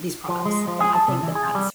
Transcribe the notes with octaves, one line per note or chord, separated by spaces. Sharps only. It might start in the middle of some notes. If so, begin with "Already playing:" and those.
F3
G#3
F3
G#4
A5
C3
E3
G#4
G3